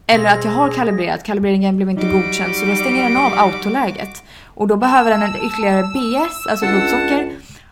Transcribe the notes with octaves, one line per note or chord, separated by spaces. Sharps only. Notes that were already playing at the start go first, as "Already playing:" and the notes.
B2 C4 G#4 A#6
F#3 G3 D#4 F#4 D6
A5 E6
C#2 D4 F#5 A5